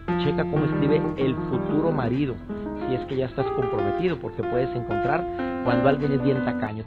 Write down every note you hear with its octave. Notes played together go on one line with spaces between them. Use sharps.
F3
D#3
G3
F3
D#3
D#3
F3
G3
G#3
B3
G#3
D#4
F4
G4
G#4
G4
F4
F4
F4
C4
D4
C4
B3
B3
D4
B3